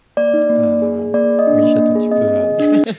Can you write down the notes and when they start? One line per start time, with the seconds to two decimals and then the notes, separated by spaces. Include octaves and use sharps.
0.17 A#3 D5
0.34 D#4
0.49 A#3
0.66 A#3
0.82 G#4
0.99 G#4
1.14 A#3 D5
1.30 A#3
1.39 D#5
1.47 D4
1.63 A#3
1.80 A#3
1.95 G#4
2.11 C4 D#5
2.28 G#4
2.44 G#4
2.60 D4